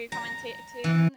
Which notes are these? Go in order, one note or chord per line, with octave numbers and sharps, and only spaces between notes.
A#5
E3